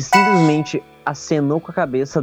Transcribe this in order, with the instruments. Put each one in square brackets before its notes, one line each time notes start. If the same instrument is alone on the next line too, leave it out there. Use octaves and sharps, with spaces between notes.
[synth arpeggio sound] F#5 B5 C#7 E7